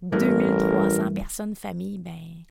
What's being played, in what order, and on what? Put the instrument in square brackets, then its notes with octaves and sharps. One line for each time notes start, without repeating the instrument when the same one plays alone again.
[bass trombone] A1 [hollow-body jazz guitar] G2 E3 A3 [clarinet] A#4